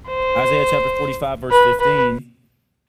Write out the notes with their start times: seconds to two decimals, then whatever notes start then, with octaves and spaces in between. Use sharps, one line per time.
0.09 C5
1.51 B4
1.81 B4